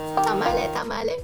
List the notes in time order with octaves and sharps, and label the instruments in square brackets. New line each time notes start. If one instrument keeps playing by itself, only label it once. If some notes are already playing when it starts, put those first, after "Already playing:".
Already playing: [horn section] D#3
[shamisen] G4
F4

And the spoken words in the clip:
Tamale, Tamale.